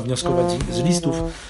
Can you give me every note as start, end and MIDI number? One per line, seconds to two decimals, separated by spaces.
0.23 0.54 53
0.68 0.98 53
1.01 1.27 52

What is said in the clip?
wnioskować z, z listów